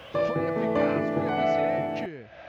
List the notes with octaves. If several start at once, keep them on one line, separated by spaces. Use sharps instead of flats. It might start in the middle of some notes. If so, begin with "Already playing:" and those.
E3 D5
E3
A3
D4 D5
E3
E3
F#5
A3 E5
D4
E3